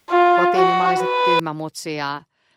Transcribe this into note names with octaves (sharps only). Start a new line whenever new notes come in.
F4
F#4
B4